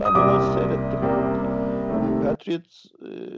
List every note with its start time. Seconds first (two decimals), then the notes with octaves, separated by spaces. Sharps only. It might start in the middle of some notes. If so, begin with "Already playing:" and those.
0.05 D#6
0.15 C2 C3 G3 A#3 D6
1.02 C2 C3 G3 A#3
1.90 C3 D#3 A3